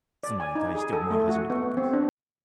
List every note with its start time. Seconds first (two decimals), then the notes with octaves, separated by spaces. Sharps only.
0.23 D5
0.40 G#5
0.55 D#4
0.75 G#4
0.93 A4
1.11 A3
1.29 F#4
1.50 B3
1.77 C4
1.93 D4